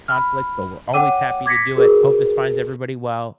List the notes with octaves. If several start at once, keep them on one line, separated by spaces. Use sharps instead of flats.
B5 F6
C#5 F#5 G5 D6 E6 D#7
D6 G#6 A#6 B6 C#7
F#4 G#4 A#4 B4